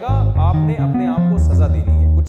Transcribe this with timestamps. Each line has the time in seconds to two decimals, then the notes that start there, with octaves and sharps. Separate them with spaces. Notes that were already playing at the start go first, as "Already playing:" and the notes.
0.09 G#1
0.36 F1
0.54 D#3
0.79 C#3
0.94 B3
1.18 F3
1.37 D#2
1.52 F2
1.67 D#2
1.87 D#2